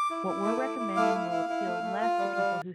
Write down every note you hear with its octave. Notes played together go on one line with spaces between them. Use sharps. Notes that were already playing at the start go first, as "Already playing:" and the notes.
Already playing: D6
E4
E4
A3
E4
E4
A3 F5
E4
E4
E4
A3
A3
F4
G3
G3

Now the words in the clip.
What we're recommending will appeal less to people who